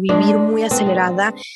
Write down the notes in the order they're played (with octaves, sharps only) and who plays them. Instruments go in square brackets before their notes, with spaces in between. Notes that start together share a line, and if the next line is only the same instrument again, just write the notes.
[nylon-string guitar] G#3 [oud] D4
[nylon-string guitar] B3 [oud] C4
[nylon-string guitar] G#3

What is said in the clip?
vivir muy acelerada,